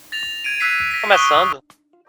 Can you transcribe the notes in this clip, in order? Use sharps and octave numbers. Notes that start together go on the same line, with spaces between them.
A6 A#6 F7
G#6 D7 D#7
E6 F#6 G#6 B6 C7 D#7
A#6 B6
C#6 D#6 F#6 D7 G7